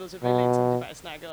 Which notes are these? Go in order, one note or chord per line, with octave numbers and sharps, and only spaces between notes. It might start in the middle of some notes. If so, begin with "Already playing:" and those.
B2